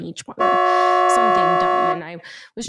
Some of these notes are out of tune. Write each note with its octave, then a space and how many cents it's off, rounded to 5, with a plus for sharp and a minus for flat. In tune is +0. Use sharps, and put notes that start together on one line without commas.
F#4 -40 C#5 +35 E5 +0